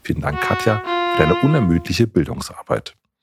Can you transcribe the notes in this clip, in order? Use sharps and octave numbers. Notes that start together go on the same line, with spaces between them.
F#4
F4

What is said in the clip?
Vielen Dank, Katja, für deine unermüdliche Bildungsarbeit.